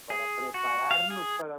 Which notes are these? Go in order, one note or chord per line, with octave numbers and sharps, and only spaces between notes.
G#4
F#4
F5
G#4